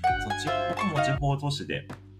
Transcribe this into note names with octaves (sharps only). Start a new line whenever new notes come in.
F#5 G5
G#5
F4 C5 E5
A5 C6 C#6
D#4 D#5 F5